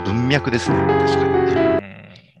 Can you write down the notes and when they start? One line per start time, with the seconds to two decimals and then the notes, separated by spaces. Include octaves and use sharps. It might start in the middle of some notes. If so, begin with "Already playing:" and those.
Already playing: F2
0.66 F#2 C#3 E3 G4
0.89 G#4
1.11 G4
1.34 F#4
1.56 E4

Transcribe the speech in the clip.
文脈ですね。確かに。うそれは。ん、